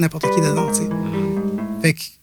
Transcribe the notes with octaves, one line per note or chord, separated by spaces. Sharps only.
G3 B4
G#2
A#4
G#2
E3
G3
G#2
A2